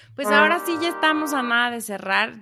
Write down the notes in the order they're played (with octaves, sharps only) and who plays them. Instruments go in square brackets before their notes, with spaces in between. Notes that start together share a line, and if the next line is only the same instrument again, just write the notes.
[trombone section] A#2 G3 A#3 D#4 G4 [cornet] G#3